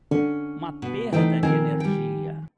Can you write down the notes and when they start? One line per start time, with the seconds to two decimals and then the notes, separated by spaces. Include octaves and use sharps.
0.11 D3 C#4
0.82 B2
1.13 E3 A3 D#4 C5 G5
1.43 F2 D#3 C4 A#4 G#5
1.80 G3 G5